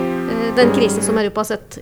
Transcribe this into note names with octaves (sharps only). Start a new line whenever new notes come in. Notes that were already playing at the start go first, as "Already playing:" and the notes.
Already playing: F3 C4 G4 C5
G#2 G3 C#4 G#4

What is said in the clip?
den krisen som Europa har sett.